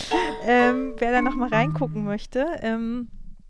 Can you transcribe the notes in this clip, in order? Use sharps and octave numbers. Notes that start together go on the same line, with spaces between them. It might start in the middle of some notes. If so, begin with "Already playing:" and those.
A4 F#5 A5 A#5
A4 D5 C#6
D4
D#3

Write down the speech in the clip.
ähm, wer da noch mal reingucken möchte, ähm,